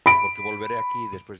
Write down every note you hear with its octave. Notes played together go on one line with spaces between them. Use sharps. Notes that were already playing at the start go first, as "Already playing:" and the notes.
B5 D7